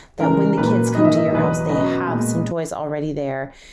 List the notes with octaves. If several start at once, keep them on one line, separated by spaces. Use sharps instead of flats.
C#3 E3 G#3 A#4
A#4
A#2 F#3 A#3 B4
G#2 D#3 A#3 D#5
E5
D#5
E5
E2 B2 F#3 B4 D#5
B2 F#3 C#4 B4 D#5
A#2 G#3 B3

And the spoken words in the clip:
that when the kids come to your house, they have some toys already there